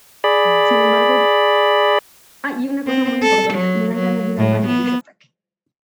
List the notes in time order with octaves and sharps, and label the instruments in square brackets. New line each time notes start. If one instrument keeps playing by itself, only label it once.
[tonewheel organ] G#4 D5 B5
[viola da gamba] C4
A4
F#3
F#3
A2
B3